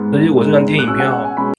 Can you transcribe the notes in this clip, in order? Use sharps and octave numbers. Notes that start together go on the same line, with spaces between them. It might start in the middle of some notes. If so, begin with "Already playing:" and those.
Already playing: G#2 G#3 B3
G#2 G#3 B3
F#6
B2 G#3 C#4 E6
F#5
F#5
G#5
B2 G#3 C#4 B5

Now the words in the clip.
而且我这张电影票，